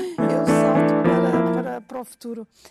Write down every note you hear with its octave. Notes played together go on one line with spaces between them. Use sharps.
E3 A3 D4
E3 A3 D4
E3 A3 D4
F3 A#3 E4
F3 A#3 E4